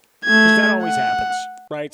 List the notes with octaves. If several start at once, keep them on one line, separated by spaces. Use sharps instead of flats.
A3 G#6
F#5